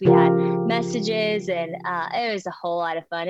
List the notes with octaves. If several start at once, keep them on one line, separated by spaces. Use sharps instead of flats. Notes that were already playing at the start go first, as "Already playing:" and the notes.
C#3 F3 F4 G4 A#4